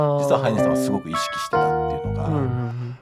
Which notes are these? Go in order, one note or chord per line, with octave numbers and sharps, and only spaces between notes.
C3 D5
E5 C#6 G#6
D#2 F4 A#4 F#5
G#1